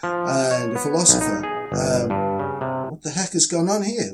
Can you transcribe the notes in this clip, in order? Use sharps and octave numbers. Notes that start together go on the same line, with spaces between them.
F3
C#5
B3
B1
D#4
G#4
G1
G2
C#3
C3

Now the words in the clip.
and a philosopher. Um, what the heck has gone on here?